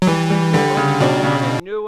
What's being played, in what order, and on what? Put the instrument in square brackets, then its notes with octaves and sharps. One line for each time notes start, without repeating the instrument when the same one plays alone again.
[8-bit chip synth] F#3
[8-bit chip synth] E3 [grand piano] G3
[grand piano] G3
[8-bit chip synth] D3 [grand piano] G3
[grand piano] C#3
[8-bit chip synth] B2 [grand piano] D4
[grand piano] C#3